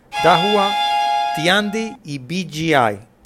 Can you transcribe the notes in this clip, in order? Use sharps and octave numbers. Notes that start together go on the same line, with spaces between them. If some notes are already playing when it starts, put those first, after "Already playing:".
F5 G#5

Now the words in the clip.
Dahua, Tiandi y BGI,